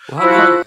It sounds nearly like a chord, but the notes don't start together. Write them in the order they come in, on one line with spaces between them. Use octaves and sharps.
E4 F3 F#4